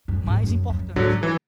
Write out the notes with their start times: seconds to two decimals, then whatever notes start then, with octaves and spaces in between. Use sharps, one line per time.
0.08 F#2
0.26 G#2
0.43 F#2
0.70 F#2
0.96 G#2 D3 F#3
1.23 E3